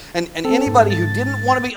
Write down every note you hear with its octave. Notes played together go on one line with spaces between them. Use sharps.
C4 A4
G#2
A6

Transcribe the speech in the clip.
and, and anybody who didn't want to be